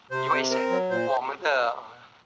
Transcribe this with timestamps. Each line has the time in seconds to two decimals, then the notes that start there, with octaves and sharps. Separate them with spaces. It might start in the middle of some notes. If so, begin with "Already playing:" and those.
0.11 C3 C5
0.31 C3
0.51 C4 A#4
0.70 F#3
0.90 A#2 C5